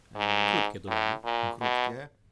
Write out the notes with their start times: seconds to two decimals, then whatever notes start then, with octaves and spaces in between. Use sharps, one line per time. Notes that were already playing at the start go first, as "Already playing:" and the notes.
0.16 G#2
0.88 A2
1.25 A#2
1.61 B2